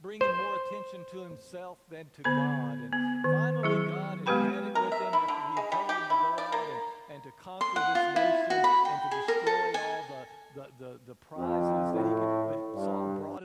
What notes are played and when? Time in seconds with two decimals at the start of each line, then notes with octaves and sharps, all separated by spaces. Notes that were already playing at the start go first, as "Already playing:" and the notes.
0.21 C5
2.24 D3 B3 A4 B5
2.93 B3
3.24 D#3
3.63 F#3 E4 G#4
4.26 G#3 B3 G4 B4 G5 B5
4.75 A#4
4.92 E5
5.13 E4
5.28 D3
5.57 G#3
5.72 G3
5.89 G4
6.10 E4
6.38 D5
6.52 A#3
7.61 C6
7.76 F#5
7.95 F4
8.16 E4
8.50 F#4
8.64 B5
8.85 G5
9.11 G#4
9.28 A#4
9.47 A4
9.74 G#5
11.37 F2
11.94 A2
12.74 G2